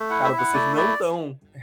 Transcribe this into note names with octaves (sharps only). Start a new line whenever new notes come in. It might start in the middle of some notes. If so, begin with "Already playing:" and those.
Already playing: A3
E4 F#5
E5
E4
F#5
A3 D5
E4 D5